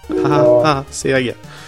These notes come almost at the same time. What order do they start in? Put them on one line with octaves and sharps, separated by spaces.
D#4 F#4 A#4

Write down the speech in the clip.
Haha, ja. sega.